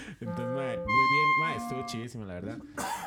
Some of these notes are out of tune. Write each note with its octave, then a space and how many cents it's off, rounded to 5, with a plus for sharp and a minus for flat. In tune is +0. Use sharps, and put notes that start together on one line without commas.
F3 -15
C6 +20
A#3 +10